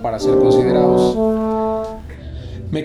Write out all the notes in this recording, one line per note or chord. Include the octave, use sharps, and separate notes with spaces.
D#2 C4 D4 G4
B2 D3 F#3
A3